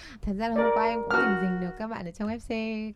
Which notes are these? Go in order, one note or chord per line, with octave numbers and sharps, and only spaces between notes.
A#4 D5
F#4 F6